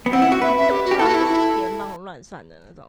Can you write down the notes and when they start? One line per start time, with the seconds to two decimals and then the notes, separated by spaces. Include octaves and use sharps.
0.06 B3
0.13 C4 F#5
0.22 E4
0.32 F#4
0.42 B4 E5
0.57 E5
0.70 G4
0.85 F#4
0.91 G4
0.99 E4 A4
1.07 F#4
1.14 E4
1.28 E4